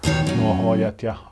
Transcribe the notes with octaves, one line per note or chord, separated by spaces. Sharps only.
D#2 B2 D#3 C#5
F#3 C#4